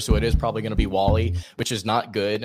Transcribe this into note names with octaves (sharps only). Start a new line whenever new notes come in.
D2
D3
C#4
F2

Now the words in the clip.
So it is probably going to be Wally, which is not good.